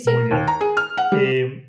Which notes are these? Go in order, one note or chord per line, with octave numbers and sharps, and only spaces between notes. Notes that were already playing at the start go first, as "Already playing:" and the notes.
A#4
D#2
A#5
G#4
F6
F#5
G3